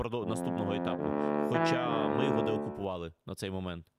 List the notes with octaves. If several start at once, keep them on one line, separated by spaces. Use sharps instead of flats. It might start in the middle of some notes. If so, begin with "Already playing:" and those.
F2
D2
E3
D2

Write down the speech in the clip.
наступного етапу, хоча ми його деокупували на цей момент.